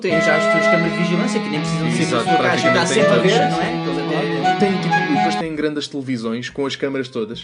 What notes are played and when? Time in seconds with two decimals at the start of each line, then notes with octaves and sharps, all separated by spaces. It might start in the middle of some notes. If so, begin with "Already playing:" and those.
0.10 G#3 E5
1.55 E3
1.91 F#3
2.26 F#3 F#5
2.63 E5
2.99 E3 D5
3.35 F#5
4.42 F#3 F#5
4.61 G#3
4.79 E3
4.91 G#5
4.96 F#3
5.15 G#3 F#5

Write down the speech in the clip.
têm já as suas câmaras de vigilância, que nem precisam de ser da sua caixa e está sempre a têm ver, todos, não sim, é? sim. Que eles até... E têm tipo, e depois têm grandes televisões com as câmaras todas.